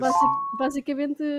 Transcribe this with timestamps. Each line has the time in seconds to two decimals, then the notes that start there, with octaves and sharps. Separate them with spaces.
0.05 F5
0.10 C6
0.15 A5
0.20 C#6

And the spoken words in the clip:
Basic- basicamente,